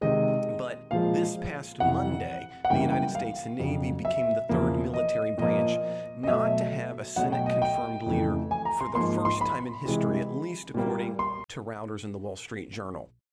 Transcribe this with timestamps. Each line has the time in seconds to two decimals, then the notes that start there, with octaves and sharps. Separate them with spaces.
0.01 C3 D#3 G#3 D#5
0.91 A#2 F3 G#3 F5
1.80 F2 C3 E3 F#5
2.65 F#5
2.70 F#2 C#3 E3 G3 A#3 G5
2.92 G5
3.15 F5
3.59 F2 C#3 F#3
4.05 E5
4.49 E2 C#3 F3 A#3
4.94 D#5
5.38 A#2 F3 A#3 D#5
6.23 D#5
6.27 B2 F#3 A3 E5
7.16 B2 F#3 A3 F#5
7.32 G5
7.46 D#5
7.62 G5
8.06 F2 C#3 E3 A3
8.51 G#5
8.65 A#5
8.81 C6
8.95 G#2 F3 A#3 C6
9.25 C6
9.41 B5
9.86 C3 E3 G#3
10.74 A#2 G3 A#3
11.19 C6